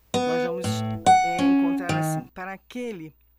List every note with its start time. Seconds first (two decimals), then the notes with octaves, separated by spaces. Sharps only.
0.14 B3
0.64 A2
1.06 F#5
1.38 C#4
1.89 D#3